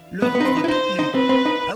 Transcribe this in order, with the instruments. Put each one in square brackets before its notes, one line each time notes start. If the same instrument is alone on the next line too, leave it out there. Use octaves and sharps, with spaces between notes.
[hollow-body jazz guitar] B3 [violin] B4
[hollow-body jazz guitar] B3
D#4
C4
D#4
E4
[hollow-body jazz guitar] D#4 [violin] C5
[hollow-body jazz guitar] D#4
[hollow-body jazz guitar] C4 [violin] B4
[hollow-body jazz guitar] C4
D#4